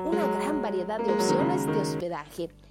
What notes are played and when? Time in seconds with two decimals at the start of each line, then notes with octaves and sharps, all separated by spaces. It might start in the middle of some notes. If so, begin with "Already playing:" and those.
Already playing: F#3
0.12 G#3
0.21 F#3
0.99 A#3
1.08 G#3
1.19 F#3
1.28 D#3
1.39 C#3
1.68 D#3